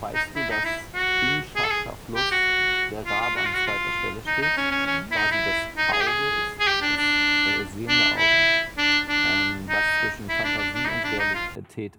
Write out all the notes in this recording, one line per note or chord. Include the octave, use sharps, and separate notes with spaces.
D#4
E4
D#4
E4
F#4
G#4
A4
G#4
G4
F#4
F4
F4
F#4
F4
F#4
F4
D#4
D#4
C#4
C#4
C#4
E4
D#4
E4
D#4
G#4
G4
G#4
G#4
G4
D4
D4
D4
E4
D4
D4
D#4
E4
D4
D4
D4
D#4
E4
D4
D#4
F4